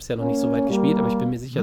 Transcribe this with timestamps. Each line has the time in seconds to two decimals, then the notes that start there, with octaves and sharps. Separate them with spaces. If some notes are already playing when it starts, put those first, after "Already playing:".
0.19 A#3 C#4
0.69 G3 A#3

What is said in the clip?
es ja noch nicht so weit gespielt, aber ich bin mir sicher, mhm.